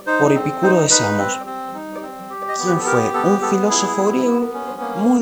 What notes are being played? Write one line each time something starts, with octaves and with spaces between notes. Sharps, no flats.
D#4 C5
C4
D#4 C5
D#4 B4
C4
C4
D#4
C4
G4
D#5
B3
B4
A4
G4 A#4
B3 A4
B3 A4
E4 G#4
B3
B3
C#4
A#3